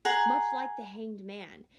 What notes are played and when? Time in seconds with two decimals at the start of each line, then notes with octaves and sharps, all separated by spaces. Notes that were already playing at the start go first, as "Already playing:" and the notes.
0.05 G#4 F#5 A#5